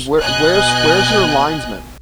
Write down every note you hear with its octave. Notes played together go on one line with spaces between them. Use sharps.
B2 D#5 G#5 F#6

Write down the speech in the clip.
Where, where's, where's your linesman?